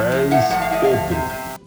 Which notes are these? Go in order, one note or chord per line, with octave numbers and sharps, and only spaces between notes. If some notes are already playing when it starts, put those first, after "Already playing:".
Already playing: F3
A2
A2 F#5
F3 F#5
F5
A2 D#5
F5
F3
C3
C3